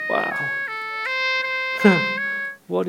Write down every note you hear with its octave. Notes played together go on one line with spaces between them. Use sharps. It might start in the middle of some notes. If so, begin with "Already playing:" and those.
Already playing: D#5
C#5
A4
C5
C5
C5
C#5